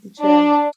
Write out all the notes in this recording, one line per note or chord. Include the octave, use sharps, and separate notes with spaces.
D4